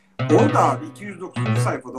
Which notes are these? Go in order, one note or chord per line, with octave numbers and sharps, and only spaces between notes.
C3
B2
A2
B2
B2
A2
B2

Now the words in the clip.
orada abi 209. sayfada